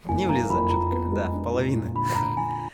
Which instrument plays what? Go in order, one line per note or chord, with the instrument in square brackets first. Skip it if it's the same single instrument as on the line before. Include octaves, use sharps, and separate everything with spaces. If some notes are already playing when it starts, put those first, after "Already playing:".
[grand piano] F#1 [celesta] G#5
[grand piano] A#3 [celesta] A#5
[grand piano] F2 [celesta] B5
[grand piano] F2 [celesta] A#5
[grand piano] B3
G#3
D4
A#2
A#2
[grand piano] D3 [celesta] B5
[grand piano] D3 [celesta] A#5
[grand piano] D3 [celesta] G#5